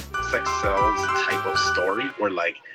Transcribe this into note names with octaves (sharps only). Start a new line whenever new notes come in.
G4 D6 F#6
C6 E6
B5 D6
F#6
C6 E6
D6 F#6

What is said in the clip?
sex sells type of story where like